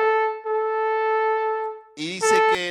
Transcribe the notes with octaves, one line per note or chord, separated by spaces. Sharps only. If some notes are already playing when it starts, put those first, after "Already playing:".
Already playing: A4
A4
A4